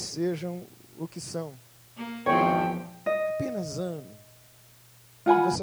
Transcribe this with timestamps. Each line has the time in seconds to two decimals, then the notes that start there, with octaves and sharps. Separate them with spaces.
1.97 A#3
2.26 G#1 E2 F3 C4 C#5 G5
3.06 D#5
5.26 F4 F#5 G#5 B5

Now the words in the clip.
sejam o que são. Apenas ame. E você